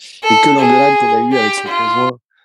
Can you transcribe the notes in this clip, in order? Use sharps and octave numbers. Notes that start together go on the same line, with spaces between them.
A4
G#4
G4
F4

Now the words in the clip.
et que l'engueulade qu'on a eue avec son conjoint,